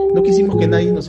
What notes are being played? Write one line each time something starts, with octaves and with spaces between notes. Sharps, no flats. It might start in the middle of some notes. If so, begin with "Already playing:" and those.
Already playing: G4
A2 F3 G#4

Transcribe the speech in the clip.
no quisimos que nadie nos